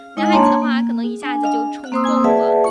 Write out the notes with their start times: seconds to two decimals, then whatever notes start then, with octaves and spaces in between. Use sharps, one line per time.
0.17 G#3 D#4 E4 D#5 G#5
0.32 A#3 D4 C#5 A5 A#5 C6
0.62 A#3
1.22 D4 G#5
1.92 A#3 C4 C5 C6 D#6 E6
2.24 G#4 B4 D5 E5 F#5 A5